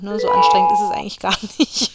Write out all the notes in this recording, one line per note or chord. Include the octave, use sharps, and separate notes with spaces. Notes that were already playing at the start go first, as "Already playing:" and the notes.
A4
B4
B5
G#5